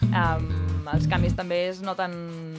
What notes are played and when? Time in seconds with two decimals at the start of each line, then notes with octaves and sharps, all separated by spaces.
0.02 A#2 G3 A3
0.23 D#1 D#3
0.49 F2
0.93 D1 D#3 D4
1.15 A#1 G#2 E3 B3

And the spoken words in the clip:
um, els canvis també es noten